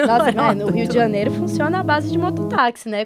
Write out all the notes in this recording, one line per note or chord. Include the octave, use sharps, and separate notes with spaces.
E2 G#3
D3
E2 F3
D3
A2 G#3
E3
G#2
E3
G#3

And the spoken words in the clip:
Nossa, é, no Rio de Janeiro funciona a base de mototáxi, né?